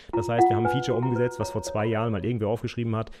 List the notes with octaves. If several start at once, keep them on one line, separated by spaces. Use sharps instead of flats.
F4 A#5
F4 F#5
B4 G#5
F#4
A#5
B4
C#5 A#5
C#5
B5
C#5